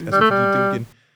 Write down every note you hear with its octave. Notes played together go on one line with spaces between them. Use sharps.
G3
A3
G3